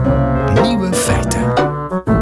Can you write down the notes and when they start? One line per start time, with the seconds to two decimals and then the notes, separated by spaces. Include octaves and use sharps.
0.04 C#3 A#3
0.35 D#2 G#4 C5
0.57 A#3
0.92 A3 B4 D5
1.26 A#2 A#3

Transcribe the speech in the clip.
Nieuwe feiten.